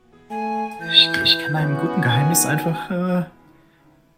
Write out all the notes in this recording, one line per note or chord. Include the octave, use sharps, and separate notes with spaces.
A3 G#5
E3 G6
E3 B3 C#4 F#4
D#3 G#5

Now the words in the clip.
Ich, ich kann einem guten Geheimnis einfach äh,